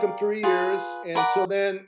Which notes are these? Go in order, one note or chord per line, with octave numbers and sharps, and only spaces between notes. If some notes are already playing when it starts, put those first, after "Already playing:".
Already playing: G4 A#4 D5 F5
F4 G#4 B4
A#4 D5 F#5 B5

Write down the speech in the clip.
them three years, and so then